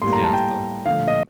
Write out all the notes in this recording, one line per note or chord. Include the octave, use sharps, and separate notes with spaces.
A2 G3 A#3 C6
A#5
A5
G5
D3 F3 A3 F5
D#5